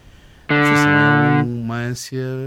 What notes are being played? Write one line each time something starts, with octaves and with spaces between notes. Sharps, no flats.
D3